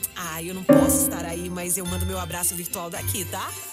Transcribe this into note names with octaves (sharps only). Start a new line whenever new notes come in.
D#3 C4 C#4 D5